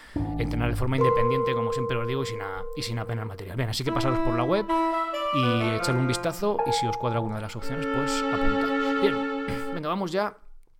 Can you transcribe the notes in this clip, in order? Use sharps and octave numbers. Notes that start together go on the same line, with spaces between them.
G#1 D4
A#4 B4 C6
E4
E4
E5
D5
B3
A3
F3
A#4 G#5 A5
C#4 A4